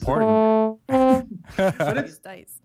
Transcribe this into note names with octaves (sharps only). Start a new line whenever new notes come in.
A3
C4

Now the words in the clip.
important. but it's dice.